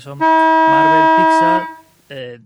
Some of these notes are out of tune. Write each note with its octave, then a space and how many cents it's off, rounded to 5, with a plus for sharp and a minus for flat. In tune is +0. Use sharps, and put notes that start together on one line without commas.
E4 -45